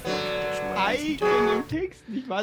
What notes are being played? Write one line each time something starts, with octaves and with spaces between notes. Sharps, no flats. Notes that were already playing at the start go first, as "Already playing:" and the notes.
D3 F#3 B3
B2 F#3 G#4